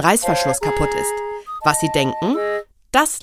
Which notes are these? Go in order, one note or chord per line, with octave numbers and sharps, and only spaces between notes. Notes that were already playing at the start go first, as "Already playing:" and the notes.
C5 C#5 F5 A5
G#4 A#5
D#6
D#5 A5
G#4 D#5 E6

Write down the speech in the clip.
Reißverschluss kaputt ist. Was Sie denken? Das